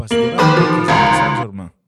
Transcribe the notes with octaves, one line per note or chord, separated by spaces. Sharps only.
A#3 F#7
D#3 B4 C5 D6
F3
G#1 C#2 A#5 C6